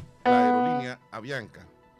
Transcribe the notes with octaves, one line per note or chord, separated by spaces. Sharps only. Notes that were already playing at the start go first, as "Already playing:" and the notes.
B3